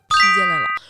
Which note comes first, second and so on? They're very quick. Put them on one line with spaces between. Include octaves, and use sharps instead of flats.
D#6 G6 F7 B6 D7